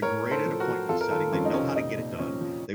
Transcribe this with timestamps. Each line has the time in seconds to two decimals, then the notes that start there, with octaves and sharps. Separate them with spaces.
0.02 A2 A#4 C#5
0.24 A2
0.31 A4 C5
0.46 F3
0.60 F#4 A#4
0.68 F3
0.89 F2 F4 A4
1.01 A#4
1.11 D#3 F4 A4
1.32 F2 C#4 F4
1.45 D#4
1.54 C3 C#4
1.75 A#2 D#4
1.97 A#2
2.19 F3 C#4
2.41 F3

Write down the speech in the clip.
great at appointment setting. They know how to get it done. They